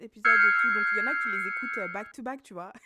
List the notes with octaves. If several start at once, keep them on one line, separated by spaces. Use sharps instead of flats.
E6 F6 G6 G#6 C7 C#7